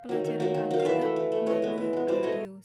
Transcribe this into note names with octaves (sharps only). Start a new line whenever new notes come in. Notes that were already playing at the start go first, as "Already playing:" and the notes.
Already playing: F5
D#3 F#3
D#3
F#3 A#3
D#3
F#3 A#3
F5
E3 D5 E5
A3
E3
A3
E3 C#5 D#5
G#3 B3
E3
G#3 B3
B2 C5 D5
F#3 A3 C#5 D#5